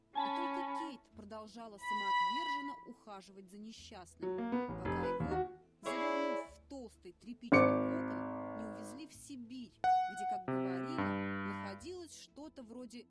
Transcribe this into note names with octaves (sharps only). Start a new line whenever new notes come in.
C#4 G#5 A5 B5
B5
F#3
A#3
B3
A1
F1
B4
D#2
F#4
E4 G#4 C#5 D5
G#1 C5 D6 C#7
F#5
C3
G2